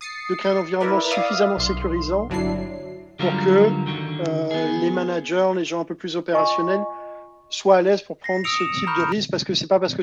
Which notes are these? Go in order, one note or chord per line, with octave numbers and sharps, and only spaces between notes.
D#6 A6 C7 C#7
E4 A#4 B4 D5
D5 E5 F5 D#6
B1 C6
G1 F#3 D4 E4 C7
D3 F#3 G3 F4 F#4 A#4
D3 D#3 F#4
B3 G#4
F4 D#5 G#5 C#6
A#6 C7
D#6 E6 C#7 D7 F7
E7
A#5 B5 C#6 F6 G6